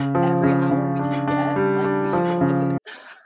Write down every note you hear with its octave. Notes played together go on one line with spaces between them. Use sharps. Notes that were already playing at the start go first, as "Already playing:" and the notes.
Already playing: C#3
F3
C#3
C#3
D4
D4
G3
D4
F3
C#3